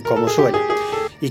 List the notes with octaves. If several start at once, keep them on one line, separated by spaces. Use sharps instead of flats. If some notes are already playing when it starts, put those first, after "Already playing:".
A#4
A4
G#4
G4
G#4
G#4
A4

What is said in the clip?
como suena. ¿Y